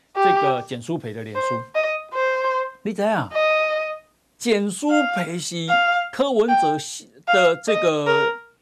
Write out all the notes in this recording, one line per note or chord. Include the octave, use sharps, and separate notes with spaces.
G4
C5
D#5
C5
D#5
F5
F5
G5
F5
D#5
A#4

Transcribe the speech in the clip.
这个简书培的脸书。你知啊？简书培是柯文哲的这个